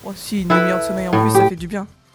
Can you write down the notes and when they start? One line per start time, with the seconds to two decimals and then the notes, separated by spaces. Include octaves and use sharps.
0.50 E4 A4 B4
1.13 A2
1.35 G4